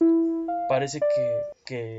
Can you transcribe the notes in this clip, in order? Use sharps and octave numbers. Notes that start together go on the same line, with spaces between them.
E4
F5
D5